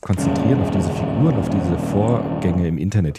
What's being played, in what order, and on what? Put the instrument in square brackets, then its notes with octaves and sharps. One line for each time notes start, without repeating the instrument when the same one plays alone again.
[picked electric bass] D#1 F#2 C#3 G#3